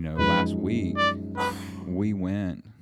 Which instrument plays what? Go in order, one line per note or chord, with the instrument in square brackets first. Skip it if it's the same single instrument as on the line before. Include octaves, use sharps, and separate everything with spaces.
[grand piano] F#2 F3 G#3 D#4 [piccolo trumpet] B4
[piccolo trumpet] D5
B4